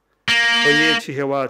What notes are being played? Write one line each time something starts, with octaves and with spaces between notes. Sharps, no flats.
A#3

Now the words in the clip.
저희의 지혜와